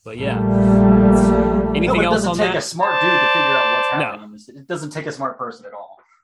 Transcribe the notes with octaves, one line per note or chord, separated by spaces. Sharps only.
A#1 G3 A3 A#3
C5 D5 A5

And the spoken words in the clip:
But yeah, that's anything no, it else doesn't take that? a smart dude to figure out what's happening No. It doesn't take a smart person at all.